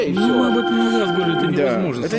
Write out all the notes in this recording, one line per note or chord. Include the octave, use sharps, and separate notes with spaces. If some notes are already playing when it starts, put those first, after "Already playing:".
F4 G5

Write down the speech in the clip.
и ну, все. Ну, мы об этом много раз говорили, это невозможно. Да, это